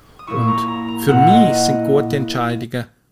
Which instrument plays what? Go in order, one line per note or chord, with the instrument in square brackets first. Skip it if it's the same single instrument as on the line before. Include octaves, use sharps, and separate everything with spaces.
[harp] D#6
A#2 A#3 E4 C#6
A#5
A#5
A#5
A#2 A#3 E4 F#5
D#5